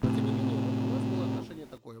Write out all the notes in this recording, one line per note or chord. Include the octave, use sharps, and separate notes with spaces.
A2 C3